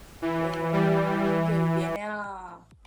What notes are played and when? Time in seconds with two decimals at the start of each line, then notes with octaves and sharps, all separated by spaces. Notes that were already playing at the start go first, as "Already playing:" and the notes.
0.22 E3
0.73 G3
1.24 E3